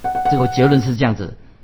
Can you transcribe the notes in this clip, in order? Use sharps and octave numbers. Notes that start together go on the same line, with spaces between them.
F#5
F#5
F#5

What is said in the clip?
这个结论是这样子：